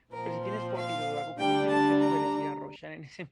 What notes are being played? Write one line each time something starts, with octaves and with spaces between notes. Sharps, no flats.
A#2 F3 C4 A#4
C5
F5
D2 D3 G3 D4 G5
A5
A#5